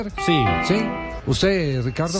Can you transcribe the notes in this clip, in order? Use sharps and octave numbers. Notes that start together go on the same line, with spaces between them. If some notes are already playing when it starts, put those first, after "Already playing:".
G4
E3 G3 B3 F4
E4